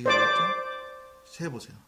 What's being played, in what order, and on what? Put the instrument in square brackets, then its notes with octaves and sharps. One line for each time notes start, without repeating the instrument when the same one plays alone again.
[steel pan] C5 D5 D6